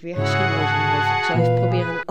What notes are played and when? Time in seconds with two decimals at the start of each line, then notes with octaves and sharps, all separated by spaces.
0.16 G#2 C#3 E4 F#4 G#4 C#5 F#5
0.60 A5
1.34 A#2 E3 B4 F5
1.71 G#4 B4